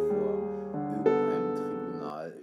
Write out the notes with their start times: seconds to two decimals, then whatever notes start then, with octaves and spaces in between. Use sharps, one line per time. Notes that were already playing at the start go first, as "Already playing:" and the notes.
Already playing: D#2 G#4
0.10 G3
0.42 G3
0.74 D3
1.06 B3 A4